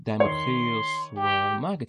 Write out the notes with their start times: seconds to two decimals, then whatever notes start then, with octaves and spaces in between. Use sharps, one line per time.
0.20 D#3 C#5 C6
1.17 G4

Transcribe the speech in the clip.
دائما رخيص وما قد